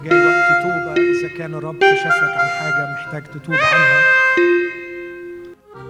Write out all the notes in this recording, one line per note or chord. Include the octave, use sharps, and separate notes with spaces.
F4 F5
F4
G4 G5
F5
F5
C5
D#5
C5
F4